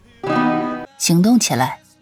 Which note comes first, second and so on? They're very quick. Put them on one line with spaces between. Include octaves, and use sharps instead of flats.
G4 E3 D#4 F#4 B3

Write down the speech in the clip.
行动起来！